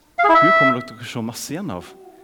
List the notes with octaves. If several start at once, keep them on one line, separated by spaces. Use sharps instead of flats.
F5
G#4
E4
E5